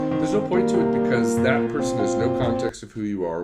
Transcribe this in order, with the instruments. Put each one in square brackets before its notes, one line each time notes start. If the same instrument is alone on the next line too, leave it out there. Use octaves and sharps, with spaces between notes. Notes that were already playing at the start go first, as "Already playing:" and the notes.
Already playing: [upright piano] D#3 [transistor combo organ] C4
[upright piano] D#3
D#3
[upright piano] G3 [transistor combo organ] A#3
[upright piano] C3
G3
F4
A#2
F4
[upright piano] A#2 [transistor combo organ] C4
[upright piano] F4
A#2
A#2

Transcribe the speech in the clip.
There's no point to it because that person has no context of who you are,